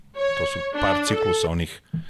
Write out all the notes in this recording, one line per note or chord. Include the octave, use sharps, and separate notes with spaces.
C#5
D4
A4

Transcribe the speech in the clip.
To su par ciklusa onih